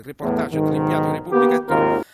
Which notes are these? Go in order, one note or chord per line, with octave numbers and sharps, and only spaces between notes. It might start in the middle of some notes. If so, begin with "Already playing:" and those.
E2 A2
B1 G#2 D#3
A#3 B3 G4
G#1 D#2 C4 F4 A#4